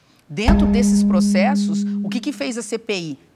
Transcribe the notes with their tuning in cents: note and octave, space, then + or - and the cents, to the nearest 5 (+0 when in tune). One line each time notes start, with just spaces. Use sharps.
G#3 -40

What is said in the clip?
Dentro desses processos, o que, que fez a CPI?